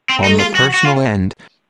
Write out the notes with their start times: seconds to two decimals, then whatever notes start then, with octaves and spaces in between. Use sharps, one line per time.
0.09 C4
0.24 D#4
0.40 F4
0.55 F#4
0.74 F#4
0.85 F4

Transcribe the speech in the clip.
on the personal end.